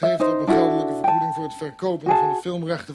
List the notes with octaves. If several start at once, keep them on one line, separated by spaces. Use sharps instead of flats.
E5
D#4 C5
D4 E4 F#4 A4
G5 A5
F#4 G#4 A5